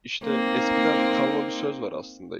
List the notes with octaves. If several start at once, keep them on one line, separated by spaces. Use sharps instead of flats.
A#3 C4 D#4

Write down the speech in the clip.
İşte eskiden kalma bir söz var aslında.